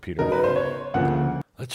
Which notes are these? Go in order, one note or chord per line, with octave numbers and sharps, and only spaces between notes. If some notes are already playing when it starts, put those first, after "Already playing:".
C#3 F#3 B3 D#4 A#4
B4
C5
C#5
D2 C#3 F3 A#3 F#5